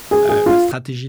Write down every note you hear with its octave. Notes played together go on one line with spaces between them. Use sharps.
G#4
G#4
F4